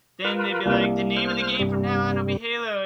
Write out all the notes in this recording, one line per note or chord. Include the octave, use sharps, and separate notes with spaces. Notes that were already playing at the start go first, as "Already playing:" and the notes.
F4 A#4 B4
C2 A#3
C5 F6
G2 C3 G3